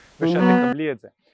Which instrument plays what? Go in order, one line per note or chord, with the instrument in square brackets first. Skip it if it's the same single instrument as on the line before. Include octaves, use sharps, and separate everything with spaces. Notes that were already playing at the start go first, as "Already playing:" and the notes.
[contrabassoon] E3
F3
[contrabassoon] F#3 [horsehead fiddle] B3